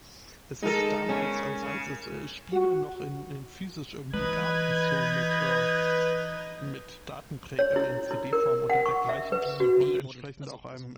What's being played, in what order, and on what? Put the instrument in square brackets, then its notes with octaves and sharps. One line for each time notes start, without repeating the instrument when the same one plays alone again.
[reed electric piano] G#3 A#4 [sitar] D#4 A4
[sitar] C#3 [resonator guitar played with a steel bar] C#4
[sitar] C#3
[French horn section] F#4
[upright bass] E3 [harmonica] D#4 [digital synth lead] B4 [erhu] G#6
[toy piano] C#5
E4
E4
A#4
F#5
C#6
E5
B4
F#4